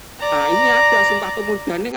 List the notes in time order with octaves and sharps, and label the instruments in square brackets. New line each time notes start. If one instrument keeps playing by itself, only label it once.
[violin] D5 A#5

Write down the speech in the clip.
ah ini ada Sumpah Pemuda nih